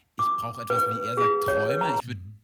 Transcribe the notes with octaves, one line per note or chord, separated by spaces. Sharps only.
D6
B4
G#4
C#5
B4
A#5